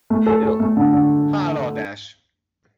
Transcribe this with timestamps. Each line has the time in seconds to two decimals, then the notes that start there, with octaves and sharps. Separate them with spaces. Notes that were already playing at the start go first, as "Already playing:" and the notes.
0.10 A3
0.26 A4
0.43 A4
0.60 A3
0.77 D3
0.93 D3